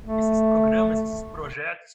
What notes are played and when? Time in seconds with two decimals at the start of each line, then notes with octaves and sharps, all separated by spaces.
0.04 A3